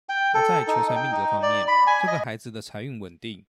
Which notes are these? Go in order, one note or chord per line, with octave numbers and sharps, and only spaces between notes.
G5
A4
D#4
G5
D#4
D5
B5
G#5
D#5